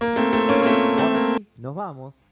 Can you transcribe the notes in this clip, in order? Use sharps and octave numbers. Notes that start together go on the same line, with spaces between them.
A#3
A3 C4
A3 C4
A#3 C#4
A#3
A3 C4
A3 C4
A#3